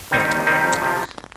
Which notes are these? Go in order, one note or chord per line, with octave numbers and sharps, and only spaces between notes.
D#3 G3 C4 D#4
D#2
D#3 G3 C4 D#4
F2
C3 F3